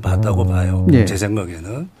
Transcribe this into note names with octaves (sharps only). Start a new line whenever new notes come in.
F#2
A2
F#2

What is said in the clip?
봤다고 봐요. 예. 제 생각에는.